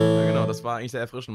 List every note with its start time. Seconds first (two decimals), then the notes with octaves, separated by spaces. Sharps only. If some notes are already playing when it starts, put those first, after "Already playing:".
Already playing: A2 E3 A4